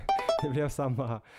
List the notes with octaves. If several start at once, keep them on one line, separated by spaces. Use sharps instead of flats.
G5
B4
E5
A5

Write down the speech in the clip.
det blev samma,